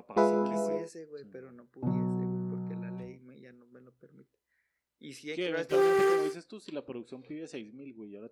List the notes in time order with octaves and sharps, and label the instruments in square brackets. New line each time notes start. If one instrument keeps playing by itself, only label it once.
[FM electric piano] G#3 F4 G#4 B4 E5
[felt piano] B2 F#3
[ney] G4